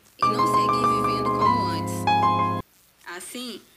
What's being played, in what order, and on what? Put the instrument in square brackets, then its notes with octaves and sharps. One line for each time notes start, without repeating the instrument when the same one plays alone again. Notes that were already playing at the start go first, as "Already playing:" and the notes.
[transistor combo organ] B2 G#3 C4 D#4 G#4 [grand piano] D6
[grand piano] C6
C6
D6
D6
D6
C6
C6
[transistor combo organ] G#2 F3 C4 [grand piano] B5
[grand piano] G#5
C6
C6